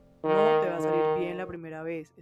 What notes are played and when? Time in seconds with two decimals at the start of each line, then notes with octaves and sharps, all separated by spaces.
0.24 D#3
0.78 D#3